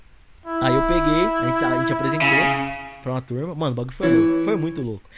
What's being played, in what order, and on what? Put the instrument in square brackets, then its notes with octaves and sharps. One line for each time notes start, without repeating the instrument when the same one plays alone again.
[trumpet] E4
[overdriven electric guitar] C#3
[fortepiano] E3 C#5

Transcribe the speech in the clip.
Aí eu peguei, a gente, a gente apresentou pra uma turma. Mano, o bagulho foi louco. Foi muito louco.